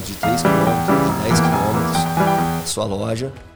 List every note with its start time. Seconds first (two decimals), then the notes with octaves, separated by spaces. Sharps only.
0.23 E2 F5
0.45 C#3 E3 G3
0.67 E2 G5
0.88 C#3 E3 G3
1.09 F1
1.30 E2 E3 A#3
1.44 G5
1.52 F1 G#5
1.73 E2 E3 A#3
1.95 E2 G5
2.06 G5
2.17 E3 G#5
2.20 G3
2.27 G5
2.38 E2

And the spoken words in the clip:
de 3 km, de 10 km na sua loja,